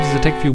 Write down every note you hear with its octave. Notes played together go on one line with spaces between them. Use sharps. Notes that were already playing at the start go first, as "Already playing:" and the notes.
Already playing: C4 F#4 A4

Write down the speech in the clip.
diese TechView